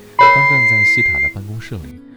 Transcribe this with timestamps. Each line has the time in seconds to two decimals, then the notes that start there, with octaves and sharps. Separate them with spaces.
0.19 A#4 C#5 B5 C7